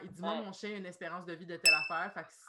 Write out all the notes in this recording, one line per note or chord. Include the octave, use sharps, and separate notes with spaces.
E7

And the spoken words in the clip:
Il dit, moi, mon chien a une espérance de vie de telle affaire, fait que